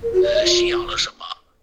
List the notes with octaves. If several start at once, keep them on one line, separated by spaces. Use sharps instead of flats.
A#4
F#4
D5
D#5
F4